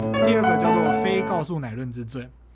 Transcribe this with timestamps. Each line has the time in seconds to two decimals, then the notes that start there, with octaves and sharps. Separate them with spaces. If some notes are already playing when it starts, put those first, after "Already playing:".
Already playing: A2
0.14 C#5
0.22 A3 E5
0.44 F#5
0.64 A3 A5
0.86 F#5